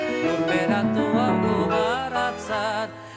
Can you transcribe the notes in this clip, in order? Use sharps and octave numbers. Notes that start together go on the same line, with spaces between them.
B3
E4
E3
E3
A2
A2
D4
A2
F#3
A4
E3
B4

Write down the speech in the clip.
lurperatu hau gubaratzat,